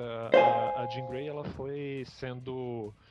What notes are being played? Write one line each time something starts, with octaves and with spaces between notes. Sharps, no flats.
C5 F5 G#5